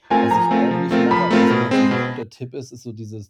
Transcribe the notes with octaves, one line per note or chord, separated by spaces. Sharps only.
A3 C4 F4 A#4 G#5
F3 A#5
A3 C4 F4 A#4
F3
A3 C4 F4 A#4
F3 B5
A3 C4 F4 A#4
B2
G#3 C4
B2